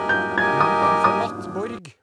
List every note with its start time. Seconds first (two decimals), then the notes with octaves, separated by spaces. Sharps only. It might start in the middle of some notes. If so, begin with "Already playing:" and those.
Already playing: G4 A#4 D#5 G#5 F#6
0.09 G6
0.38 G4 A#4 D#5 G#5 G#6
0.61 D#6
0.82 D6
1.04 D#6